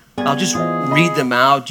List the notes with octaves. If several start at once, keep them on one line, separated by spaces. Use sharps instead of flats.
G3 B3 G#4 G#6
E3 F4 G#4 C5 D#5
D#5 B5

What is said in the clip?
I'll just read them out.